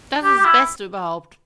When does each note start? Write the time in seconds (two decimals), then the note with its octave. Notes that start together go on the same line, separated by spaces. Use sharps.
0.24 G4
0.39 G4
0.45 E4